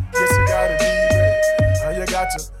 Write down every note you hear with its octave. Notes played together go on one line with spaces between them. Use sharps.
B4
D#5
F#5